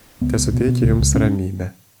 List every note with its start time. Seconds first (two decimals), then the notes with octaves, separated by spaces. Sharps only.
0.22 C#2 B3
0.37 C#2
0.53 B2
0.68 B2
0.83 C#2
0.99 C#2
1.15 B2 C#4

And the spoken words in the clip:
te suteikia jums ramybę.